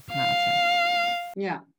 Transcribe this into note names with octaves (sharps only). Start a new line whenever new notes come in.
F5